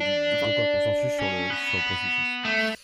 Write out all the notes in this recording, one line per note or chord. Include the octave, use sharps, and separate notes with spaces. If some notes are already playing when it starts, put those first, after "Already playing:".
Already playing: D4
C#4
B3
A3